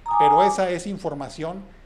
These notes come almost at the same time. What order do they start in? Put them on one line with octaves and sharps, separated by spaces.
A#5 D#6 G#5 D6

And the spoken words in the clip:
Pero esa es información